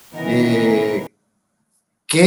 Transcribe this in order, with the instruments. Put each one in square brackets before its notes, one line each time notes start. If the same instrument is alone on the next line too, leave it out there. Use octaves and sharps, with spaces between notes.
[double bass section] B2 D#3 B3 [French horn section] E3 [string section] C#4 A#4 [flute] D#5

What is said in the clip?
que